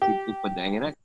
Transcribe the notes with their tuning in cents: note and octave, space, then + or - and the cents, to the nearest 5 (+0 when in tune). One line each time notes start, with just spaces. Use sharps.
G4 -15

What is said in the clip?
cinta kepada akhirat,